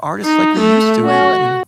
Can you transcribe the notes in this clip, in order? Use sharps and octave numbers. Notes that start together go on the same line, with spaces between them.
D#4
A3
F#4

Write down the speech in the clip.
artists like we used to? Well, And, you know,